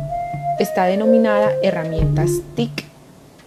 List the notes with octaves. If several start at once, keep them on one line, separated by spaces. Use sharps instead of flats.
F5
D#5
D5
C5
C5
D#5
G#4
D#4
F4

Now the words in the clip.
está denominada herramientas TIC.